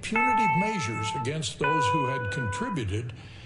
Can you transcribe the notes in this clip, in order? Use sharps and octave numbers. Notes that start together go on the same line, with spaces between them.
A4
B4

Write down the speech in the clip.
punitive measures against those who had contributed